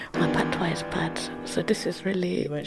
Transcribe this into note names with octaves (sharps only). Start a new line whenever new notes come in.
D#3 E3 G3 B3 D4 F4